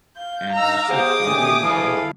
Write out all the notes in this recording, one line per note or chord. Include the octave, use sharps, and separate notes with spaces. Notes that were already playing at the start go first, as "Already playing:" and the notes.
F5 G6
G2 D#4 A#5 E6
G#3 B3 G4 G#4 C5 F#5 D6 D#6
D#2 C3 A3 G4 G#5
E2 B2 G#3 E4 A4 F5